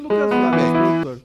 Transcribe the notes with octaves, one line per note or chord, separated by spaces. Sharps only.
G#3
B3
E3
E4